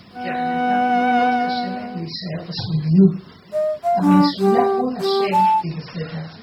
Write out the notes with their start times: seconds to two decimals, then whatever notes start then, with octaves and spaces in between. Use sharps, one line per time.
0.16 B3 F#5
3.53 D#5
3.84 F5
4.01 D4
4.39 G4
5.01 G4
5.32 A5